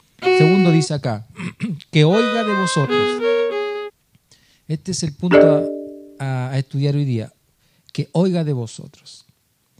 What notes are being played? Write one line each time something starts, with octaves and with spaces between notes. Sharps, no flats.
F#4
B4 D#5
C5
B3 G#4
A#4 C#5
G#4
D4 G4 A4 D5 D#5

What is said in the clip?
segundo dice acá, que oiga de vosotros. Este es el punto a estudiar hoy día que oiga de vosotros.